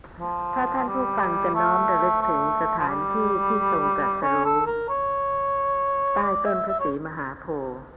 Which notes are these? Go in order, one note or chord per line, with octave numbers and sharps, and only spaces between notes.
F3
G3
A3
A3
F3
G3
C#4
A4
A#4
C#5
D5
E5
E5
C#5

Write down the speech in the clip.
ถ้าท่านผู้ฟังจะน้อมระลึกถึงสถานที่ที่ทรงตรัสรู้ใต้ต้นพระศรีมหาโพธิ์